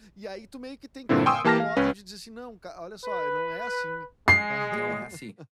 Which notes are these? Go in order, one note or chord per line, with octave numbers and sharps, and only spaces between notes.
G2 A#2 D3 C4 E4
G5 G#5 C6 C#6 D#6 E6
E3 A#3 G4 A5 F6 A#6
F5
C#2 C#4 B4
B4
G#3 C7